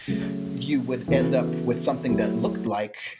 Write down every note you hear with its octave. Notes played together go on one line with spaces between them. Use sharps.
C#3 F#3 A3
C#3 E3 B3 F#4 A4
F#3 A3 E4 G4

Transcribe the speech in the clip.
you would end up with something that looked like